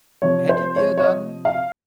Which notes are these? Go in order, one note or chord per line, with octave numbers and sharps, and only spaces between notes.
C3 F3 C#5
C5
C#5
C#5
D#5
F5